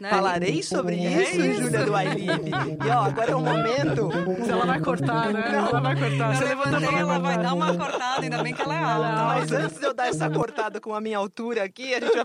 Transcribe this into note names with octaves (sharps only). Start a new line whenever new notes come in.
F#3
F3
D#3
F#3
F3
F3
D#3
C#3
D#3
F3
D#3
D#3
C#3
D#3
C#3
D#3
C#3
D#3
C#3
D#3
F3
F#3
A#3
G#3
F#3
F3
D#3
F3
C#3
D#3
G#3
G#3
C#3
C#3
D#3
D#3
F3
D#3
D#3
D#3